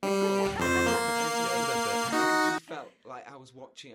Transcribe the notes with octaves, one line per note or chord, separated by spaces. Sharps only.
G3
F2 C5
A#3 C7
D#4 F#4